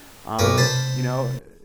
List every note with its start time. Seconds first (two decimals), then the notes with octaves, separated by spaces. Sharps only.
0.39 B1 G2 A#4 B4
0.58 C3 A#3 C5 A5 B5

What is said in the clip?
Um, you know,